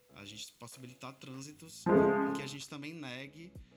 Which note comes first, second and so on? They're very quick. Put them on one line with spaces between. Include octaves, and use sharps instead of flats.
F3 G#3 A3 C#3